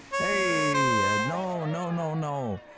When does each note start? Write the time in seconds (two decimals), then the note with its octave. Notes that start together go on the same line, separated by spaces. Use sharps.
0.13 C#5
0.74 C5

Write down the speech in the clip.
hey, uh, no, no, no, no.